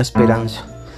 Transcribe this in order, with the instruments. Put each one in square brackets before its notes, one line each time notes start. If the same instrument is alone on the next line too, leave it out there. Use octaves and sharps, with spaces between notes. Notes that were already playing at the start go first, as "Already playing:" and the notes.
[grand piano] A2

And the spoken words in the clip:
esperanza.